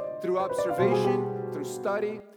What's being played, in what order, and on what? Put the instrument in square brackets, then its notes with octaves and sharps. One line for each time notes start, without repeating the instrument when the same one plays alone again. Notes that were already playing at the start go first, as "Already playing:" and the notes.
Already playing: [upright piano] C5 D5 D#5
C5
B4
D5
F5
B2 G3 C5
G#4
G4